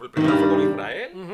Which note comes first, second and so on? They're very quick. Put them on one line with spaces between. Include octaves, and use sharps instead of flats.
D#3 C3 G2 G3